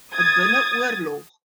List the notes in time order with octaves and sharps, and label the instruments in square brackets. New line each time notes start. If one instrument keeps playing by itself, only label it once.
[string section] D#6 G#6 A6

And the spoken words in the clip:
'n binneoorlog